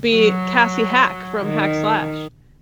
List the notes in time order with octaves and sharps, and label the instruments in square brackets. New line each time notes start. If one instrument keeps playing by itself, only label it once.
[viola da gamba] F#3
D#3